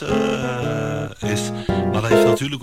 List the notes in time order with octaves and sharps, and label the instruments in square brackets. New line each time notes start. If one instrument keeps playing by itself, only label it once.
[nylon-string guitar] A3 C4 G#4
B3
D3 E5
A#2 G#3
F#2 B2 G3 F4
G#3 F4 A4 A#4 C5 E5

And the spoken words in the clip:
uh, is. Maar dat heeft natuurlijk